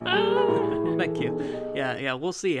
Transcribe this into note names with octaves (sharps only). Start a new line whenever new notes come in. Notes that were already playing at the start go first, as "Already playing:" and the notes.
Already playing: A#1
G3 G#4
G#4
A2
G#4
E3 G#4
A4
G#4
B1 A4
G#4
G4
D#4 G#4